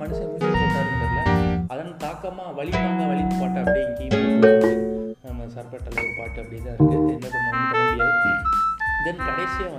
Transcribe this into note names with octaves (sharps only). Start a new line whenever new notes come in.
G#4 A#4 E5
D#3 F#3 B3 G#4 A#4
A2 E3 A#5
D#2 B2
E2 G2 F3 A#3 D4 G4 F#5
F#3 E4 B4
D5
A3 C#4 G#4
F#4 A4 C#5
F4
C#7
D#2
A5
C4
A4
F5
E6
A5
C4